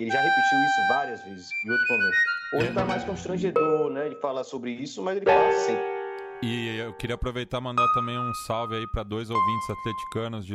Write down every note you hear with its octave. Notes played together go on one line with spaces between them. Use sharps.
G5
D7
F#6
D#7
F#6
A#6
F6
B1 A#3 F4 F#6 D#7
B1 E2 B3
F#5 G5
A#1 F2
F3 A3 D4
A#4
G4 A#4 C#5 F#5 G#5 A5
D#6
C6